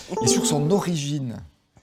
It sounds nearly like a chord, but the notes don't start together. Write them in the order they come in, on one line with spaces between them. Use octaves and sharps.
A4 A#3 G4 B3